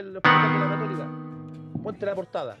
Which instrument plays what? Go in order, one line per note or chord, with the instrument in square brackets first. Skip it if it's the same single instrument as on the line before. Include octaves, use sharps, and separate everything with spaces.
[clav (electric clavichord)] D#3 B3 C4 F#5